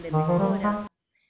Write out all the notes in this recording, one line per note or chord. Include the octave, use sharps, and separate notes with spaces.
D#3
F3
G3
G#3